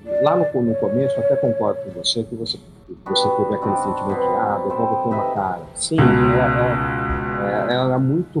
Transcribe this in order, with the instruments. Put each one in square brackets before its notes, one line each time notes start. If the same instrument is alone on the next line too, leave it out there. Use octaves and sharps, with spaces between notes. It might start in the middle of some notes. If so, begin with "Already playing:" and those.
[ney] D5
C#5
[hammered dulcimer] B3 D4 F#4 G4
C4 D4 D#4 F#4
B2 B3 C4
A4 C5 G5
D#4 G4 B4 E5
[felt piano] C#2 B2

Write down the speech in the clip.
lá no, no começo, até concordo com você que você, você teve aquele sentimento de, ah, Devolver tem uma cara. Sim, ela é é, ela é muito